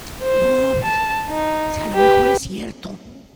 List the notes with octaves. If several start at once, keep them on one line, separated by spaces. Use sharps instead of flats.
C5
A5
D#4
G4 B4